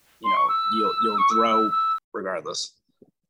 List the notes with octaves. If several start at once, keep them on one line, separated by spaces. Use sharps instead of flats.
C6
C#6
E6
C#6
E6
E6
E6